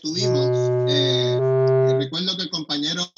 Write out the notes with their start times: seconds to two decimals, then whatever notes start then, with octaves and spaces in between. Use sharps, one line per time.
0.15 B2
1.39 C3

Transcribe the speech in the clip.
tuvimos, eh, recuerdo que el compañero